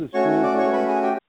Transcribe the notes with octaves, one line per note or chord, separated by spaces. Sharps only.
A3 C#4 F#4 C#5 C#6
D5 D6
C#5 C#6
B4 B5
G#4 G#5
G4 G5